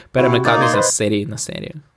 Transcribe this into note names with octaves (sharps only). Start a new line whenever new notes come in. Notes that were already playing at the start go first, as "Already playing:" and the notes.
C3 E4 F#4
A#3 D#4 D5
C6 G#6
B4 C5 D#5